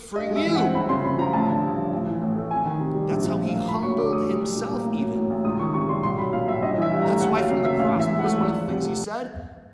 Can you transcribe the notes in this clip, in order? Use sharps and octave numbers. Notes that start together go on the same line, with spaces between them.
G2 D#5
G#3
E5
E3
F#5
C4
G1 B5
C#3 C6
F2 B5
F3 A#5
A1 A5
D3
G2
F3
A1
E3
A2
A3
F2 G#5
D#3
C3
G3
A#1
F3
E5
A2
F5
A#3
D2 B5
F#3 C#6
D3 D6
A3 D#6
C2
G3
A#2
A#3
A1
F#3
A2
A1
C#2 D#6
D#3 C#6
C3 C#6
G3 C6
B1 C6
F#3 B5
A#2 F5
B1 E5
G1 D#5
E3 E5
G2
A#5
A3
D#2 F#5
F#3 F5
C#3 F5
A#3 E5
A1 F5
E3
E5
G#2
F#5
A3
E2
F3
C3
A3